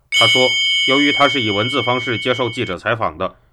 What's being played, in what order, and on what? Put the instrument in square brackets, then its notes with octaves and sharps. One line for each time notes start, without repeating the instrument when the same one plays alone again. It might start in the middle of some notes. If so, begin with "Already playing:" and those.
[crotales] C#7 F#7 G7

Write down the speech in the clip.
他说，由于他是以文字方式接受记者采访的。